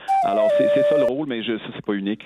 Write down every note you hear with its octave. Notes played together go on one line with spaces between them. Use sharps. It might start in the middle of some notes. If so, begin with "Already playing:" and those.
G5
F5
E5
D5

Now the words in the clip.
Alors, c'est ça le rôle, mais je, ça, c'est pas unique.